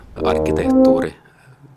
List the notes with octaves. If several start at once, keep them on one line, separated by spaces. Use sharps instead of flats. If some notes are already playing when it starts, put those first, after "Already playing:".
D#2
C4